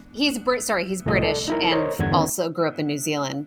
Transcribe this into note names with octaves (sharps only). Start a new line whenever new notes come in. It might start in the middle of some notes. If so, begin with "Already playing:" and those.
C2 A2 F3 A3 D#5
A4 D5
D#4 E4 A#4
A#4 C5 C#5 D#5
E2 G2 D3 F#5 G#6
D#3 B3 C#4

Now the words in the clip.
He's Brit. Sorry, he's British and also grew up in New Zealand.